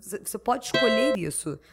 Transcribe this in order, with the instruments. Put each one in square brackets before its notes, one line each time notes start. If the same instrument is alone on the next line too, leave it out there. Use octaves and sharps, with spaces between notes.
[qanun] C5 [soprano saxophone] E5